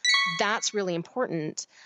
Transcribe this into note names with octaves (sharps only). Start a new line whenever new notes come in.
C#6 B6 C#7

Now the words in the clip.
that's really important.